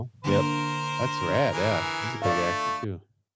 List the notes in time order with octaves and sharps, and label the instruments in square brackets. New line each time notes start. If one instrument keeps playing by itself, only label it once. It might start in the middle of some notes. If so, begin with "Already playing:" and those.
[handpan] D3 A#3 [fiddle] A#4 [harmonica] C5
[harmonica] E3 G#4
[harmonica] A3 [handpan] D5 F5